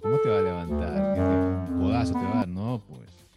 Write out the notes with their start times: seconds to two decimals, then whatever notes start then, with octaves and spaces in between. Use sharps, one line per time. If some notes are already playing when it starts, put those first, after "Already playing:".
0.04 A4
0.68 D2
0.93 G3
1.16 F#2
1.64 F2
2.14 B3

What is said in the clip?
¿Cómo te va a levantar? Un codazo te va a dar, no, pues.